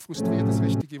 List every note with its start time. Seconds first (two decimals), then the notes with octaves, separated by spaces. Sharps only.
0.16 A1 C3 F3 F#3 A3 C#4